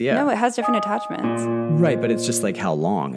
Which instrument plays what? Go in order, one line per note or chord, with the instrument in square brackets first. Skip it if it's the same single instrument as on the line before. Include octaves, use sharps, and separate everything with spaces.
[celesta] D#5 G#5 D#6
[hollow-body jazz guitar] A#2
[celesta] C5 D#5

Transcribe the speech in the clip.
Yeah. No, it has different attachments. Right, but it's just like how long.